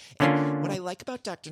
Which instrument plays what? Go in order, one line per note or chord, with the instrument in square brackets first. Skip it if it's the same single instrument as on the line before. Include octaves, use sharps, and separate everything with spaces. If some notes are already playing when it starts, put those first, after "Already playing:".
[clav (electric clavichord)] D3 A#3 C#4 D4 F4